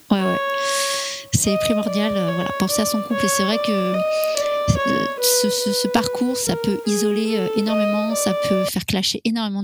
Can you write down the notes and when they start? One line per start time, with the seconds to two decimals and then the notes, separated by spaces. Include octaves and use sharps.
0.21 C#5
1.45 D#5
1.87 D5
2.28 C#5
2.70 D5
3.12 C#5
3.54 D5
3.94 D#5
4.37 D5
4.78 C#5
5.20 B4
5.61 B4
6.45 A#4
6.86 G#4
7.28 A4
7.69 D#5
8.11 D5